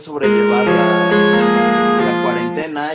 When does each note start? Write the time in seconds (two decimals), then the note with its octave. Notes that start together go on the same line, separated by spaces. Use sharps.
0.23 G#3 A#4
0.67 F3 C#5
1.11 G#3 C#5
1.33 A#3
1.41 G#4
1.56 A#3
1.71 G#4
1.78 G#3
1.99 F3 F4